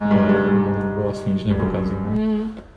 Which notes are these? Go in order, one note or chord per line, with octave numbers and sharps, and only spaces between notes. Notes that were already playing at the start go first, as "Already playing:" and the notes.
Already playing: G#2
G2
G2
G2
G2
F#2